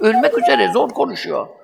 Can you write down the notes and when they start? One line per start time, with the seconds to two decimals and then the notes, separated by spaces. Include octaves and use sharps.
0.13 F#5
0.23 D5
0.32 A#4
0.41 F5
0.51 G#5